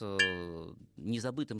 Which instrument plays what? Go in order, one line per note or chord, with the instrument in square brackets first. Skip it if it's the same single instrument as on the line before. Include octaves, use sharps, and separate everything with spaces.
[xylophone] G#6 A6 D7 F7 G7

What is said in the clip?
э, незабытым